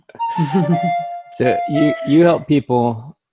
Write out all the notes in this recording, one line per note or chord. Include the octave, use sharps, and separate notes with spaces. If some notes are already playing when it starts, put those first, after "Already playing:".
A#5
A5
G5
D5
F5
F5
E5